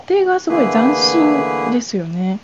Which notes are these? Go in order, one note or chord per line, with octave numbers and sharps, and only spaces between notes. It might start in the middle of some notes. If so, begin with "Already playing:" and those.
D3 E3 A3 A#3 G#4 B4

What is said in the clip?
定がすごい斬新ですよね。